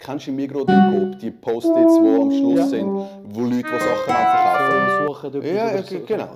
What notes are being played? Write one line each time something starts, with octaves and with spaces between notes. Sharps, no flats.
G3 F#4
E4
C#4
G3
D#4
C5
E4 F#5
F4
D5
G3